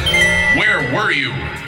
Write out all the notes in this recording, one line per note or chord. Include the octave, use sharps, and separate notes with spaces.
G7
C7
B6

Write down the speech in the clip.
Where were you?